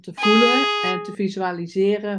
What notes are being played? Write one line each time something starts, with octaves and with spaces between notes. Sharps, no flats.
G#4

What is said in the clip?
te voelen en te visualiseren